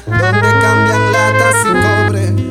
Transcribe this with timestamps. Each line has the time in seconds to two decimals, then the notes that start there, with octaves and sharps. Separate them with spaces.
0.12 F4
0.22 F#4
0.33 G#4
0.42 A#4
0.93 B4
1.14 C5
1.34 C5
1.44 C5
1.54 A#4
1.64 A4
1.74 G#4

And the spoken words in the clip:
donde cambian latas y cobre?